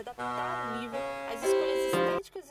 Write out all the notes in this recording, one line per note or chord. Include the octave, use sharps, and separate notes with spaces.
B2
C#3 C#4
E4 G4 C5 D#5 G5
F3 D4 G4 D5